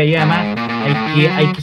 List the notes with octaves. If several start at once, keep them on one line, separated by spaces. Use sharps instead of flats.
G#2
A#2
A#2
A2
G#2
A2
D#3
F3
F#3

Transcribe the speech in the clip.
ahí además hay que, hay que